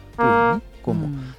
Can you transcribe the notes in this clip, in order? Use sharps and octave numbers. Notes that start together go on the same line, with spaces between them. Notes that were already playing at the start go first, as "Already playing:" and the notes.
A#3